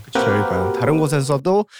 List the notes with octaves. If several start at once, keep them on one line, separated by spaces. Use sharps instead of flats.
A#3 C4 F#4 G4 A#4 B4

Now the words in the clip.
그쵸. 저희가 다른 곳에서도